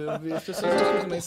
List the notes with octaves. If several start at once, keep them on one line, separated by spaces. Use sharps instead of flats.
F3 C4 D4 G4 G#4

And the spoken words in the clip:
Eu, as pessoas me troca escutam, por mas...